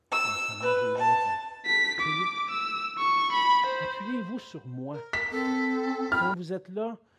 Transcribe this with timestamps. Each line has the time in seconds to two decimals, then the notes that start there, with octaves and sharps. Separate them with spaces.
0.11 E6
0.63 B4
0.97 A5
1.66 B6
2.01 D6
2.51 E6
2.99 C#6
3.33 B5
3.67 C5
4.93 A#4
5.13 B6
5.32 C4 A4
6.12 G5 B5 F6